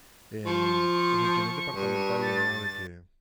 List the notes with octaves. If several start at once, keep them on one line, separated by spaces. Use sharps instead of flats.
F3 C#6
G2
A6